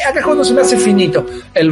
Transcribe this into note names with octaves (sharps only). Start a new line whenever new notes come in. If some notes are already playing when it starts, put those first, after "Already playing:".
B3 F#4